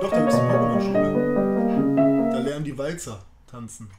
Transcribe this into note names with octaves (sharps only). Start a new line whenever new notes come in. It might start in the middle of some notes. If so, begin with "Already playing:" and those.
Already playing: C#5
A#3 D#5
C#5
B2 D5
D5
A#3 C#5
G3
D3 D#5
B3
G3
A#3
C#3
C#3 E5
A#3